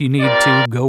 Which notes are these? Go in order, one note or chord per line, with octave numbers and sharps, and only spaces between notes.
G3 C4 F4 A#4 D5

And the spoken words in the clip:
you need to go